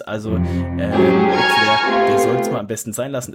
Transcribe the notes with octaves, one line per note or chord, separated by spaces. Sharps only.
F2 C3
F#3 G#3 C#4 G4 G#4
G#5 A#5 C#6 F6 G#6
C3 A3 B3 F4